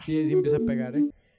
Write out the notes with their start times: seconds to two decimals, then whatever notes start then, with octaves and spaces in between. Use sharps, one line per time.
0.09 D#4
0.31 F#4
0.45 A4
0.59 A#3
0.94 D4